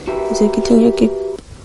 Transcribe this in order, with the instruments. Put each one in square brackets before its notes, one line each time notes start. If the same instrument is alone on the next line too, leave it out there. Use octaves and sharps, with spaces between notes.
[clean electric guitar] F#4 G4 A#4 B4 E5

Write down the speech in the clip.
Dizer que tinha que